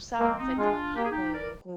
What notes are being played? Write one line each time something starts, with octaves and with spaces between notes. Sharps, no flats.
G#3 A#3 C4
C4 D#4
G#3 D4 F4
A#3 G4
G#4
D#4 G4
A#4 D5